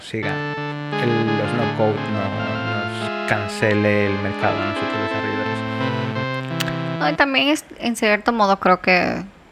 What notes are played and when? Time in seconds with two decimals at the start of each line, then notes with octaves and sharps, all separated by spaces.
0.23 D3 A4
0.57 D3
0.92 G#3 G#4
1.10 G#4
1.27 D3 G#4
1.44 F4
1.61 A2 G#4
1.79 F4
1.97 C4 G#4
2.14 E5
2.32 A2
2.39 F5
2.47 E5
2.55 F5
2.67 F4
3.01 G#3 E5
3.36 G#3
3.61 B4
3.71 G#3 C5
4.07 D4
4.40 E4 A4
4.58 F4
4.76 C4 G#4
4.93 A4
5.11 C4
5.45 A2
5.80 C3 B4
6.15 C3 C5
6.51 E3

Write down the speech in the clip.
siga el- los no code no nos cancele el mercado a nosotros desarrolladores. No, y también es, en cierto modo creo que